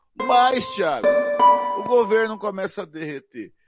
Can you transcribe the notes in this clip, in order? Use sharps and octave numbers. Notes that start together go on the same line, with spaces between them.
C5
D5
B5